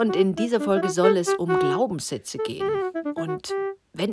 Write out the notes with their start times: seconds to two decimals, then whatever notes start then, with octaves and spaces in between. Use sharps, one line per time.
0.09 F#4
0.15 G4
0.37 E4
0.60 D4
0.76 E4
0.82 F#4
1.04 A4
1.27 G4
1.49 F#4
2.39 A4
2.60 G4
2.69 A4
2.75 G4
2.83 F#4
2.95 E4
3.05 D4
3.17 E4
3.28 F#4
3.50 G4